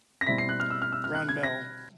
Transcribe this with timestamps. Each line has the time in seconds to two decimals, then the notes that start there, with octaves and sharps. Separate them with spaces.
0.21 A#6
0.27 B2 G3 C4 E4 B6
0.38 C7
0.49 F#6
0.60 F6
0.70 E6
0.82 F6
0.92 E6
1.04 F6
1.15 F#6
1.29 G#6
1.43 A#6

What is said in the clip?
Ron Mehl,